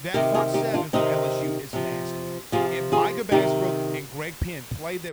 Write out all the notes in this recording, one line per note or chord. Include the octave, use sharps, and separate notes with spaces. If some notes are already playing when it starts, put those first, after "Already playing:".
C3 D#3 G4 A#4
F4 G#4
D#4 G4
D4 F4
C3 D#3 C4 D#4
C3 F3
C3 F3 F4 G#4
F4 G#4
C3 D#3 D#4 G4